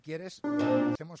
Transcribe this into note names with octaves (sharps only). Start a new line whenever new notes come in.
D4
A#2 C4 D#4